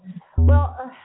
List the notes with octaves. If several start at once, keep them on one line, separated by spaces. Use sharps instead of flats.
E2